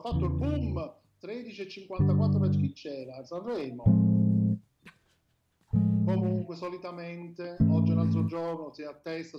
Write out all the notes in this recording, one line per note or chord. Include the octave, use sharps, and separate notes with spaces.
E2 C#3 E3
G2 D3 G3
A2 F3 G#3 C4
A2 F3 G#3
G#2 E3 A3 C#4